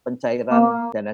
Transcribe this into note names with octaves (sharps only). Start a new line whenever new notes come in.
A#3